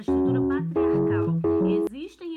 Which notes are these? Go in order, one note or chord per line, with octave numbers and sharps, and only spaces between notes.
E2 C#4 F#4
B2 F#3
E2
E3
E2 E4 G#4
C#3 F#3
G#2
E3
F#2 E4 G#4
F#3